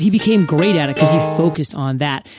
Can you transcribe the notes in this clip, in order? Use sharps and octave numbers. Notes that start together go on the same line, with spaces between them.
A#4 A#5
D4 A5
D#3 G#3 A4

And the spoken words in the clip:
He became great at it because he focused on that.